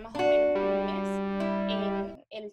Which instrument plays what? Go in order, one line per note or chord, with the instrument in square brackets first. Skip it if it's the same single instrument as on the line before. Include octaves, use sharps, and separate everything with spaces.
[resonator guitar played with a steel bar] D4 F#4
[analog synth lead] G3
[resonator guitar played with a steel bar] E4